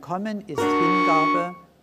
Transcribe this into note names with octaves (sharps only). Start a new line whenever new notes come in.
D4 F#4 A#4 C#6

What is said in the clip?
Kommen ist Hingabe